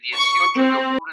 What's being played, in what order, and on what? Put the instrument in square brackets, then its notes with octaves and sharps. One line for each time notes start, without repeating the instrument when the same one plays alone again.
[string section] C#6
C4